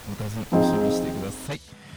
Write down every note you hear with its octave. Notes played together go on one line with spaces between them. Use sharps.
F3 C4 D#4 G#4